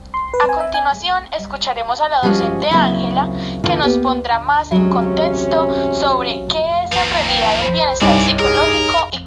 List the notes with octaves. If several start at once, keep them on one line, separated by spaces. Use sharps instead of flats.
C6
B4
G#5
E5
G#5
F3 G3 G#3 C#4 F4 F#4
C#3 F#3 A#3 C4 E4
D3 E3 A#3 F4
A#3 B3 G4
A1 C3 F#3 G#3 C#4
D#2 F3 B4 A#5
G5
C5 B5
C2 G2 C4 D#4 G4 C#5 D5 G#5
G#4 A#4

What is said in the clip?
A continuación escucharemos a la docente Ángela que nos pondrá más en contexto sobre qué es en realidad el bienestar psicológico y